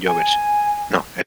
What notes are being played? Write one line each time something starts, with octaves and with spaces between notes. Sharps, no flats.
G#5